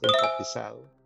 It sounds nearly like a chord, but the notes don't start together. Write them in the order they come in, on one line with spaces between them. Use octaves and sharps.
C5 D#6 E5 E6 G#5